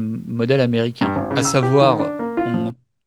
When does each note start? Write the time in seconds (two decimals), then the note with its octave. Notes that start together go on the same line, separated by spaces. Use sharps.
1.01 G2
1.16 G#1
1.31 C#3
1.45 E6
1.63 G4
1.81 D#3
1.99 D4
2.19 A#3
2.37 F4
2.54 F3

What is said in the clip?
modèle américain. À savoir, on